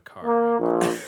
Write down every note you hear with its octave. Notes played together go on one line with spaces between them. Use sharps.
A#3
A#1